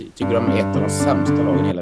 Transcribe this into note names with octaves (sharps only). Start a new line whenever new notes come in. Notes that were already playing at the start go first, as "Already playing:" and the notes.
G2
G2
D3
D4
D3
D3